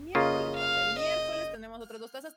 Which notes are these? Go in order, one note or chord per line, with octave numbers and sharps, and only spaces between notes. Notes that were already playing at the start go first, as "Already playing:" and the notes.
C#3 A#3 F4 D#5
F5
D#5